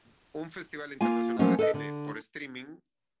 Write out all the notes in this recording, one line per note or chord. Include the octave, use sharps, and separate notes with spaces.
A#3 F4 G#5
F3 F#3 A3 A#3 C#4
A4 B4 C5 D#5
D3